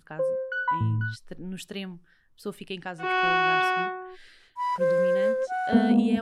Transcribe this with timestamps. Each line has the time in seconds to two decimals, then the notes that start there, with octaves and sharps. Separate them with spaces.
0.19 C5
0.52 F#6
0.68 B5
0.81 A2
1.01 F#6
3.02 F#4
4.57 B5
4.79 C5
5.49 F#5
5.72 G#3 A#3 B3